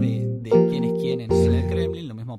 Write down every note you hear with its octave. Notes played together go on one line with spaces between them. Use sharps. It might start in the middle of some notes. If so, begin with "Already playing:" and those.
Already playing: A#2 G3 C4
F3 A#3 G4 A#4
F2 F3 A#3 G4 A#4